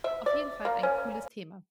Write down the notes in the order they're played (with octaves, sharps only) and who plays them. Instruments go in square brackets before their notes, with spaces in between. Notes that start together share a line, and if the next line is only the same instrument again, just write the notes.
[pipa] E5
D5
A#3
C#4